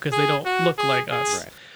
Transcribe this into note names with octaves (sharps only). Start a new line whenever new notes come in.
G#4
F#4
G#4
G#4